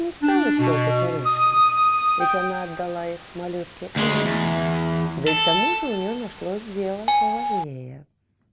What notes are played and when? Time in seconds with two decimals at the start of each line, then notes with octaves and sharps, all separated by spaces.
0.23 D4
0.59 B2
1.26 D#6
2.20 G5
3.96 D2 G#3
4.25 E2
5.28 A4
7.08 G#5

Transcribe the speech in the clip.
не стала щелкать орешки, ведь она отдала их малютке эльфу, да и к тому же у нее нашлось дело поважнее.